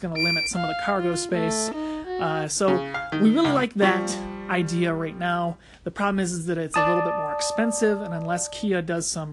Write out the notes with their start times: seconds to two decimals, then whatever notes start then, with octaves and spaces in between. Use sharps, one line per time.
0.17 D7
0.57 F5
0.99 F4
1.33 A3
1.75 D#4
2.08 F#4
2.68 C#3
2.94 F5
3.12 D#3
3.44 C#2
3.82 F3 G3 C#6 B6
6.74 D5 A5 D#6